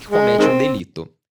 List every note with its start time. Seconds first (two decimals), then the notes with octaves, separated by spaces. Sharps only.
0.10 G#3
0.39 D#3 G#3 C4